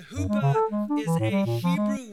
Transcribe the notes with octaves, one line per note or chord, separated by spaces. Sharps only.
F#2
G#3
C#3
A4
G#3
D4
E3
A2
G3
A#2
F3
G#3